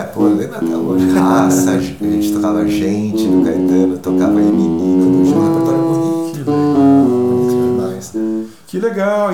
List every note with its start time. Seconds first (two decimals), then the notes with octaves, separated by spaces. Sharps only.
0.19 G#2
0.61 E2
0.88 F#2
2.00 G#2
3.12 A2
3.26 F#2
3.40 E2
3.54 F#2
3.68 F#2
4.05 F#2
4.23 G#2
4.52 E2
4.80 F#2
5.27 D3
5.35 E3
6.47 D3
6.74 C#3
7.02 B2
8.14 A2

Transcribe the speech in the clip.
É, pô, eu lembro até hoje. Raça, a gente tocava Gente do Caetano, tocava E Menina do Gil, um repertório bonito, Que legal. bonito cara. demais. Que legal.